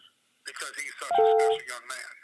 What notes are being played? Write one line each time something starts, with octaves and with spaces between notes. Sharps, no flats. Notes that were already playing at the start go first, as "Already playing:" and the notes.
A4 F5 G5